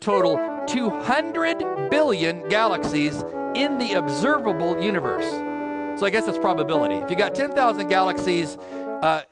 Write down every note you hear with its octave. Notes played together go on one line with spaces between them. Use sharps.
B4
A3 C#5
A3 E4
A2 D4
C#4
F#3 D4
F#3 C#4
E4
A2 D4
A3 D4
A2
G3 E4
G3
E3 F#4
G2 G4
G2 E4
G2 D4
E3
G2
E2 G4
F#4
A3 E4
E2 D4
E2
E2
E2
E2 C#4
B2
E3
E2
C#3 D4
C#3
E2
C#3
E2 E4
E3
E2
E2
D3 F#4
E2 E4
E2 D4
E2
G3
E2
G2
G2
A3 E4
G2
F#3
F#3
F#3 D4
G2
E2 C#4
D3
F#3
F#3 C#4
D3 D4
D3
D3
F#3
F#2
F#2
F#2
F#2
A3 C#4
A3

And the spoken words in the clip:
total 200 billion galaxies in the observable universe. So I guess that's probability. If you got 10,000 galaxies uh,